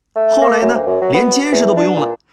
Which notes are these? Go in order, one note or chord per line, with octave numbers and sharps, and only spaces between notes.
A3
A#3
F#2
D2
F#2
F#3
B3
E2
D4
A#2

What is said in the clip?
后来呢，连监视都不用了，